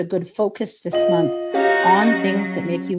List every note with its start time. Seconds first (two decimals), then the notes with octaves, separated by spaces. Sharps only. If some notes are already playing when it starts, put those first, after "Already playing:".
0.92 F4 D#5 F#7
1.54 C#4 D#4 F#4 G4 C#5 F5
2.15 F#3